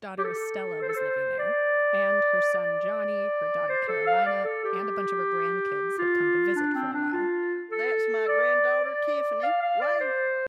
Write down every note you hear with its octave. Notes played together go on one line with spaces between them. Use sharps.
G4
A4
C5
A4
C5
D5
D5
C5
A4
F5
D5
A4
G4
F4
D4
C4
D4
F4
A4
D5
D5
F5
F5
D5
C5